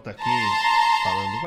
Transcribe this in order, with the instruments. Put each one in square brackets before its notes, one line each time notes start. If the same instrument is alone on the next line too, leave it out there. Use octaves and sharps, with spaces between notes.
[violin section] A5 A#5 C6